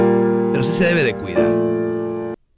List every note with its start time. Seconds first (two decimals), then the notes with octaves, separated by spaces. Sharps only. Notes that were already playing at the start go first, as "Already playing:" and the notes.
Already playing: A#2 G3 A#3 F4
1.35 A#2 F3 A3 D5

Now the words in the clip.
pero sí se debe de cuidar.